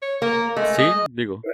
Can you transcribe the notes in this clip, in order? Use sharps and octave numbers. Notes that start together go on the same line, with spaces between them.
C#5
A#3 A#4
G#3 A3
D#5